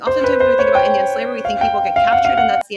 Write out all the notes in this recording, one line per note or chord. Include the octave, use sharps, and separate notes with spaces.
C5
B4
C5
C#5
G5
F5
G5
F5
F#5
F5
F#5